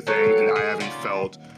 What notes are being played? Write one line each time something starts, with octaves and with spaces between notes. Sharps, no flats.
F#3 C4 A4 C#5
G#4
C#3 F4 D5